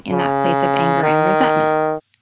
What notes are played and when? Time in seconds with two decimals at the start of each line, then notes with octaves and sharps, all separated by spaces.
0.11 C#3
1.03 D#3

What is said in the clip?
in that place of anger and resentment.